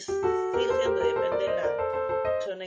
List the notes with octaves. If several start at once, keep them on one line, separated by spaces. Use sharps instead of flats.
G4
F#4 A4
G4 A#4
A4 C5
G4 A#4
G4 A#4
A4 C5
A#4 D5
C5 D#5
A#4 D5
A4 C5
A4 C5
A4 C5
C5 D#5